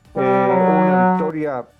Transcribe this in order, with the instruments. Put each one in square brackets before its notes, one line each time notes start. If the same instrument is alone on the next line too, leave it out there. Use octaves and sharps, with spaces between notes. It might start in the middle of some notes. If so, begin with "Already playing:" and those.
[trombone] G3
F#3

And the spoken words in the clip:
eh, una victoria